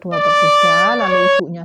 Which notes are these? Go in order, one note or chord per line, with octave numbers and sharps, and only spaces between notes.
D5
C#5